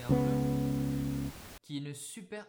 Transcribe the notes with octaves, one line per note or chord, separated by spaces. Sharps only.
C#2 C#3 B3